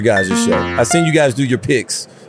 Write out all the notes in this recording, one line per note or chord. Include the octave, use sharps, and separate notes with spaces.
A6
A#3
F2
F5